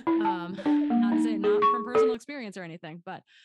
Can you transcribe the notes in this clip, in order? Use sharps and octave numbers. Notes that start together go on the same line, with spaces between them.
E4
A5
D4
A#3
D#4
G#4
C#6
A4